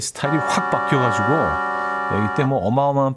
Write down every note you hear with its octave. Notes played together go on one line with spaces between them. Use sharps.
G3 C#4 F#4 D5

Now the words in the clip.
스타일이 확 바뀌어가지고 이때 뭐 어마어마한